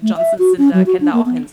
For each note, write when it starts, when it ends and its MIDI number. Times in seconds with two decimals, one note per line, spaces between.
0.02 0.11 57
0.17 0.33 76
0.39 0.53 66
0.58 0.69 61
0.73 0.83 54
0.86 0.95 66
1.01 1.09 62
1.13 1.21 58
1.26 1.41 59